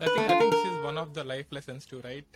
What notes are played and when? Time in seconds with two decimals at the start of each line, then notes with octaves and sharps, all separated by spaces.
0.06 B4
0.18 A3
0.29 F4
0.40 A#4
0.52 A#4